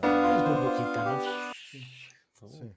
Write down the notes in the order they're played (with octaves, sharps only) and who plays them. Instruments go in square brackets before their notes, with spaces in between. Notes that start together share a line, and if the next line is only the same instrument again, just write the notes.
[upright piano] B3 D4 [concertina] F5
[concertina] F4
C5
F4
F5
G4
B4